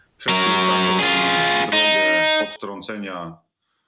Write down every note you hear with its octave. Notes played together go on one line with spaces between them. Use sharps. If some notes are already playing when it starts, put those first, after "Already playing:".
F#3 A#4
F4 G#4
D#4